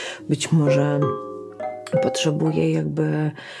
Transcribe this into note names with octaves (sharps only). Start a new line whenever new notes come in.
F#4 G4 C5 F5
D4 F#4 G#4 D6
D#5 F#5
C5 G5
F5 G#5